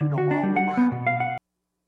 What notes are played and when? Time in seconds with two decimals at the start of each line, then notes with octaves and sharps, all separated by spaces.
0.01 D3
0.18 F#4
0.31 D4
0.43 G3
0.56 F#5
0.77 B3
0.92 B2
1.07 F5
1.20 F#5